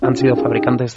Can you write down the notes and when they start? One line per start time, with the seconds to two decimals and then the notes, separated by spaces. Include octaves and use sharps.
0.02 C#4 F4
0.20 D#4 G4
0.37 F4 G#4
0.54 D#4 G4